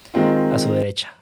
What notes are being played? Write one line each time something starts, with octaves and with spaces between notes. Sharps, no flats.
D#3 G#3 C4 F4